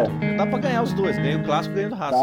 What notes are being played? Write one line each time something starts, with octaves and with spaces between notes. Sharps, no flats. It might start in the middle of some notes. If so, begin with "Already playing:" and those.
Already playing: D#3
D#2
G#3
D#2
D#3 F#3
D#2
G#3
D#3
D#3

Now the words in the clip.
outro. A gente dá pra ganhar os dois. Ganha o clássico ganha o Racing.